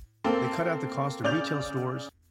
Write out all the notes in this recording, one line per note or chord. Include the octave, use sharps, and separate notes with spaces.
A#3 C4 A4
C#3 D5 G6 F7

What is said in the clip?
They cut out the cost of retail stores